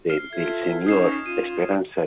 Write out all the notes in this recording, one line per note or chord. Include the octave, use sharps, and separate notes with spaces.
F6 C7
F4 A4 E5 G#6
C#4 D#4 D#6 G6 C7 E7
F4 D#7